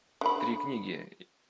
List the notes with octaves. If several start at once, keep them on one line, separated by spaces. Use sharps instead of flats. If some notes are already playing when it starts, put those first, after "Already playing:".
D3 G5 B5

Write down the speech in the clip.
три книги,